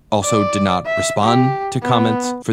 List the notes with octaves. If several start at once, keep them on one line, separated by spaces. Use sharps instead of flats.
D5
E5
G4
B3